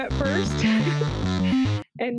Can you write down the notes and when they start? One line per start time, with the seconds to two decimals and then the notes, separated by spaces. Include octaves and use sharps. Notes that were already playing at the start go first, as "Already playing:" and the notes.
0.10 C2
0.25 G2
0.45 D2
0.63 A3
0.79 D3
1.08 G#1
1.23 F#2
1.40 F#2
1.52 C4
1.65 G#2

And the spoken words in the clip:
at first. and